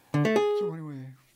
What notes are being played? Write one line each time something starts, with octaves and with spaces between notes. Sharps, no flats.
D3
A3
G#4